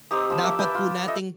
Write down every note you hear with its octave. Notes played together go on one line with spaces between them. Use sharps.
C4 D#4 G4 D#6
F3 B5 E6
A#3 E5 D6
B4 E5 G5 A5
F4
A4 D#5 E5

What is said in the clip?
dapat po nating